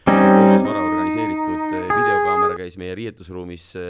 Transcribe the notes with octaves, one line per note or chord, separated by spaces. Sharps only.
G3 C4 C#4 D#4
D#4
G#4